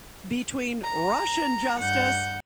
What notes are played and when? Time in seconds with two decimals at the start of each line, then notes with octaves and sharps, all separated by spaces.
0.84 A#5
1.77 G2 F#5 G6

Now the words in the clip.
between Russian justice